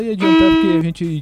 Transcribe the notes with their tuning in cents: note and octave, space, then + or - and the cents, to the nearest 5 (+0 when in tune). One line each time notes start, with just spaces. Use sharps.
E4 -35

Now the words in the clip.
ia adiantar porque a gente